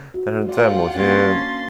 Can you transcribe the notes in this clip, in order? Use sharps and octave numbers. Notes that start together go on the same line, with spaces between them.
F#4
F4 D5 F#5 G5
A#3 C#4 D4 C6 A6